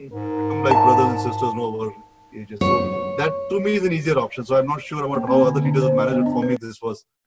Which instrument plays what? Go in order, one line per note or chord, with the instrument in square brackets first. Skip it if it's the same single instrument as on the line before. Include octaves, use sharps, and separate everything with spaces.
[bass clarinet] G#2 [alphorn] A#4
[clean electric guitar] A5
[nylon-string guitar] C#5
[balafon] A#3
C4
D3
D4
C5
D#5
B3
D4
B4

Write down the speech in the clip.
you become like brothers and sisters, no over ages. So that to me is an easier option. So I'm not sure about how other leaders would manage it. For me, this was